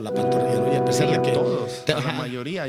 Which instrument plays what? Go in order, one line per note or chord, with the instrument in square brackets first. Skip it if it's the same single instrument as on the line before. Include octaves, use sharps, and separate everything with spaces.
[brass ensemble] C3 G3 B3 E4 F#4 B4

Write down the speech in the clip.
la pantorrilla, ¿no? Y a pesar de a que todos, te- a la mayoría.